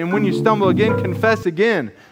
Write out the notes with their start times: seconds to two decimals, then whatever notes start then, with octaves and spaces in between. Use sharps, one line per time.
0.11 C#3 A3 C#4 D4 C6 F#6
0.31 D3 F4 A4
0.62 G#2 C3 F#3 B3 C4 D#4
0.86 G#2 A#4 B4 C#5 B5 F6
1.26 C#6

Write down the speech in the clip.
And when you stumble again, confess again.